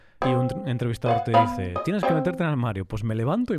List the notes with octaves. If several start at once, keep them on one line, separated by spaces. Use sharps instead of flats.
C4
B4 F5 F#5
B3 F5 B5
D#5
C4 E5 G5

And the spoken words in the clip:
y un entrevistador te dice, tienes que meterte en el armario, pues me levanto y